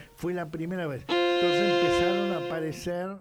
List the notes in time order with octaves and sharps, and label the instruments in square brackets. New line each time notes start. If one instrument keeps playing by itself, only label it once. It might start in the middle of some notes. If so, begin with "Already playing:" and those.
[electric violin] F4 C5